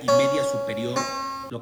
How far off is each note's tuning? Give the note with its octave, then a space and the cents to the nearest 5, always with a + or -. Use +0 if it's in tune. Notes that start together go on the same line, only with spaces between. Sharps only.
C#4 +5
C#4 -45